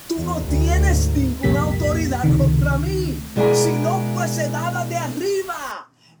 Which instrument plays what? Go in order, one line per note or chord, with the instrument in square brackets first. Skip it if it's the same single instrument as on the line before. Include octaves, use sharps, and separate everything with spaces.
[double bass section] E2
D2
G#2
[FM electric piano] C2 F2 A#2 A#3 G4 B6
C#2 C3 D#3
[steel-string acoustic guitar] B2 G#3 D4 E4 A#4 G#5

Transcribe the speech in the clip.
Tú no tienes ninguna autoridad contra mí. Si no fuese dada de arriba.